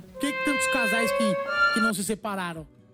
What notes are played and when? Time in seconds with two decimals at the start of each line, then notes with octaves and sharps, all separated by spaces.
0.17 C5
0.97 C#5
1.48 D5 F6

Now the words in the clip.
Por que que tantos casais que, que não se separaram?